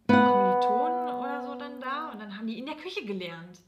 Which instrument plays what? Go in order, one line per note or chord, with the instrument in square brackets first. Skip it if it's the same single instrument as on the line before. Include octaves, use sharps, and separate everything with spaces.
[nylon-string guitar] B3 F#5